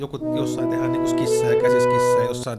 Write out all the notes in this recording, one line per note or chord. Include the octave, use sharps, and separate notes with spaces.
B2 D#4
E4
A4
B2 B4